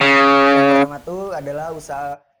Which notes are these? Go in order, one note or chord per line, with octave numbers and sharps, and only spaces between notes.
C#3